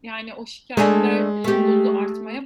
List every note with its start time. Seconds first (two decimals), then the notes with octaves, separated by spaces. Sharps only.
0.77 G#3 A3 D4 G#4
1.44 A3 G4